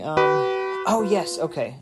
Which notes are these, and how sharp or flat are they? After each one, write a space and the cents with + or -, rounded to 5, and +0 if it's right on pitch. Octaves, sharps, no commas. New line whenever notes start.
G4 -45 B4 +0
F4 +0 B4 +20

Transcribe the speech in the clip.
Um, oh yes, okay,